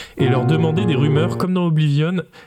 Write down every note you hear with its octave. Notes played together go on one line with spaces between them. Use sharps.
A#2 F4
F#4
A#2 F4
G4
A#2
A#2 G#4
A#2
G4
A#2